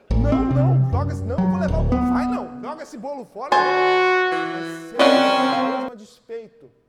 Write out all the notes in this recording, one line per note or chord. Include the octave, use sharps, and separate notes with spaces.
A1
C4
C3
F#2
F#3
D1
B3
D3 F#4 C5 G#5 A5
E3
C4 C#4 A#4 D5 D#5 F#5
F5